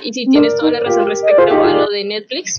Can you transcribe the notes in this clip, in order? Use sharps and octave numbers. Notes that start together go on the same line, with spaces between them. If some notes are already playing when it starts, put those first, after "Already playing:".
C4
D4 A#4 D5
D#4
F4 G4 A#4
D#5
D5
F4 G#4 C5
D#4 G4
D#5
F4 G#4
D5